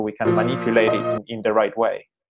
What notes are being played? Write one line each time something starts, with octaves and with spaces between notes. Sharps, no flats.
A#2 F3
D#5